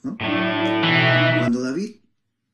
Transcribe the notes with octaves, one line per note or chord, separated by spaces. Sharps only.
A2 F#3 A3 D4 E4
B2 E3 D#4 E5